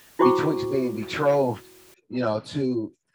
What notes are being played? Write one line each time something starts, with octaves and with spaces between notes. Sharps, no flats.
E4 F#4 C5 G5 C#6 D6